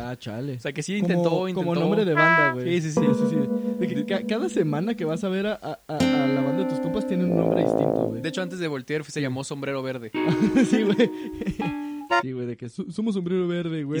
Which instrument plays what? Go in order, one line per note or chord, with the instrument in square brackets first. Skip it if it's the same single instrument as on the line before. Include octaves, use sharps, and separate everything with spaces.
[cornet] E4
[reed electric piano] G#3 A#3 B4
[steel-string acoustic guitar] C4 D4
[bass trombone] A1
[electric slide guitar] D#4 F#4 G#4
D4 G#5
[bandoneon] F4 A#5 [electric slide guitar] C#5 F5